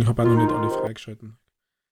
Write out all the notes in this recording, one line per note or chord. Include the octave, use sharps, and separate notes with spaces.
D#3 F4
D#4
F4
C3